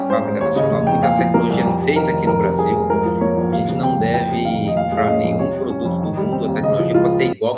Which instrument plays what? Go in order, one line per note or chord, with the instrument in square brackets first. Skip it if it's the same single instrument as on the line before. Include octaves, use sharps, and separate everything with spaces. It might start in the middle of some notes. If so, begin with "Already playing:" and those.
Already playing: [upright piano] G3 C#4 G4
G#2 C5
G#2
D#2 C#5
C#3 D#5
F1
F1 G5
A#2 F5
F3
A#3 A#4
C2
F2 G4
C3
D#3 A#4
F1
F2 A#4
C3
G3 G#4
F1
G#2 A#4
F3
A#3 C#5
A#1
D#2 F5
C#3
G3 G5
F1
F2 G5
C3
D#3 F5
F1
D#5
A#2 F5
G#3 F5
C#4 D#5
A#1
C3 C#5
G3
C#4
F2
D#3
G3
C4
D#2
C#3 D#5
F3
C#2 F4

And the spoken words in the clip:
fábrica nacional, muita tecnologia feita aqui no Brasil. A gente não deve, para nenhum produto do mundo, a tecnologia pode ter igual,